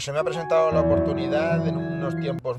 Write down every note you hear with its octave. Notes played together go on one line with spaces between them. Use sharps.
F#4
G#5
E7
E2
F#2
C5
E3
G#6
F4
C7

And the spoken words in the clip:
se me ha presentado la oportunidad en unos tiempos